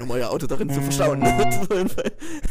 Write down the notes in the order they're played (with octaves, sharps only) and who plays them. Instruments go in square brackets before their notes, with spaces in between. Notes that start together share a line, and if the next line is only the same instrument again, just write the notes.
[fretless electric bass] C#3
[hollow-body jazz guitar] B2 [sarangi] F5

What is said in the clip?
um euer Auto darin zu verstauen.